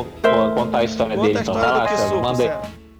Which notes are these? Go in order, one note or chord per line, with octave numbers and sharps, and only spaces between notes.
A3 A#4 C5 E5
F6
D#5 G#5 C6